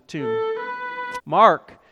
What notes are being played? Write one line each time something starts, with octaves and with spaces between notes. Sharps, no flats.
A4
B4